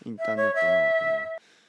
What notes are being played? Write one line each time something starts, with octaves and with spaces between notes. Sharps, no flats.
E5
C#5
E5